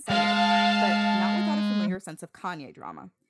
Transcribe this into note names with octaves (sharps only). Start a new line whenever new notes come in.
G#3 F5 A5